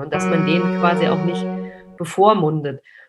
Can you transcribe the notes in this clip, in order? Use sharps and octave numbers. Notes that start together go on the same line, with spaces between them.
F#3 A#4